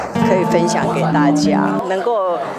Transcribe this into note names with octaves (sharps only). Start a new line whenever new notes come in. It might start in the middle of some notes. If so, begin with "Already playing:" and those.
A#3
E3 A3
F4
E3
D4
G3